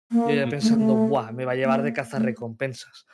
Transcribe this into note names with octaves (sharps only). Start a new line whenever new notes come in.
A#3
A3
A#3
A3
A#3
A3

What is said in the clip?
Yo ya pensando, ¡buah! Me va a llevar de cazar recompensas.